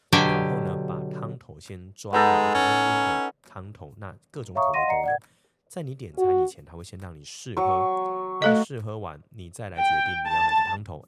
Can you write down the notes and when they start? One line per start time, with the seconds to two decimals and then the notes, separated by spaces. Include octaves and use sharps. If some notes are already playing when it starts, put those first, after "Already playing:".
0.12 B2 D3 F#3 G4 G5 G#5
2.13 G#3 B3 D#4 A4
2.54 C#4
4.55 C#5 E5 F5 A#5 C#6 D#6
4.74 D#5 F5 F#5 C6 A#6 D#7
4.87 D5 D#5 F#5 A#5 C7 C#7
5.04 D5 F#5 G#6
6.18 F#4
7.57 F#3 C#6
8.42 A3 A4 D#5
9.76 G5
10.28 A5